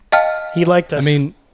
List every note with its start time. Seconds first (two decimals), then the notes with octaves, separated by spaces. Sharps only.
0.12 D#5 F5 G5 A5 F6